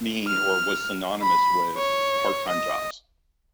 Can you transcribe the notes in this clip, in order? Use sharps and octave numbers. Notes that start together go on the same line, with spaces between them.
F6
B5
C#5
D#5